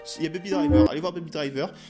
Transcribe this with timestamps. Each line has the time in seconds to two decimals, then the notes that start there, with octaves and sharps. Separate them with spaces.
0.52 D4
0.69 F2 G#2